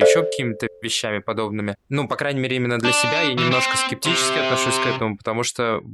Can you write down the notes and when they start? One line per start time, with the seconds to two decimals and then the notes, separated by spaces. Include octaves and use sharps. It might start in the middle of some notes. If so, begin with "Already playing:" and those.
0.01 A4 C5 D5 E5
2.85 D4
3.38 E3
3.51 C4
4.06 C3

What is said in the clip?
еще какими-то вещами подобными. Ну, по крайней мере, именно для себя я немножко скептически отношусь к этому, потому что